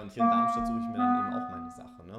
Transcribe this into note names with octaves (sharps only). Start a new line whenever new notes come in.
A#3
B3